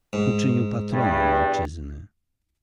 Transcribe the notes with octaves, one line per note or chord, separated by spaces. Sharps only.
G#2
E2 G2